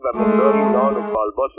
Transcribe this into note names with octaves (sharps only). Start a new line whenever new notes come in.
G#3 A3
G#3